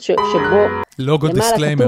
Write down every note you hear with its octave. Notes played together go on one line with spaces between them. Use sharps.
G#3 B5
F#2
F#6
B3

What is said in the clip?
ש, שבו לוגו למעלה disclaimer.